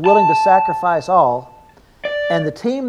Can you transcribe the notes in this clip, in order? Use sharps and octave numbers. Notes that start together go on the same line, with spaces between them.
A5
D5